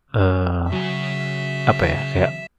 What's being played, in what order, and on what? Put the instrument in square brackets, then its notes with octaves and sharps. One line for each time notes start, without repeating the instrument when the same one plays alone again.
[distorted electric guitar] C#3 G#5 [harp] F#3 [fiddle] E5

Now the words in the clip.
uh, apa ya kayak